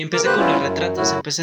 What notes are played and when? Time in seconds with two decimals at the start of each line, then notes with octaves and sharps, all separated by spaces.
0.13 C#3 E3 A#4 D6
0.25 D3 A#3 G4 B4 C5 F#6
0.38 G3 B3 C#4 E4 F4
0.59 F#2
0.97 F#2 A2 F#3 E4 F#4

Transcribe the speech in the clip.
empecé con los retratos. Empecé